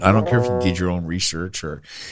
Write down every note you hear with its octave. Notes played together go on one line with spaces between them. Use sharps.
E3
C#3
D#3
F3
B2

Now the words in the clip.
I don't care if you did your own research or